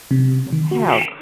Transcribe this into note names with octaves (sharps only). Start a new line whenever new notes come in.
C3
D#3
F#4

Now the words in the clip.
How